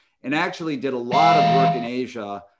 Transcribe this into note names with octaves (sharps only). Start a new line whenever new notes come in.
E3 G#3 F5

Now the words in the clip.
and actually did a lot of work in Asia